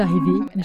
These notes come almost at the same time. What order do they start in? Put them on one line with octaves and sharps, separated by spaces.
C4 C#4 G#3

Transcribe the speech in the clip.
arrivée que